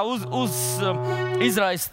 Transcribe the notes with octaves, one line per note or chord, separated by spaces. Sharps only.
B2
F#4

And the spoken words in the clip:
uz, uz, uh, izraisa